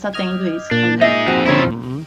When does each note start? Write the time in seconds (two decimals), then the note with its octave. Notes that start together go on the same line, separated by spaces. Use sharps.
0.14 D#5 F6 G#6
0.71 A#2 D4
1.01 D#4 G#4 D#5 E5
1.28 F2 C4 F#4
1.46 F3 D#4 E4 C#5